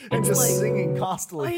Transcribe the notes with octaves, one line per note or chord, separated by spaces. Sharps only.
C#2 C#3 F#3 A3 B5
B4
C#5
B4
F#4
B4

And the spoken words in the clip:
and just like singing constantly.